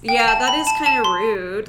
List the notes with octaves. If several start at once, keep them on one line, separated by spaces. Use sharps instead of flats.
G5
A5
B5
A5
A5
C6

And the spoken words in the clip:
Yeah, that is kind of rude.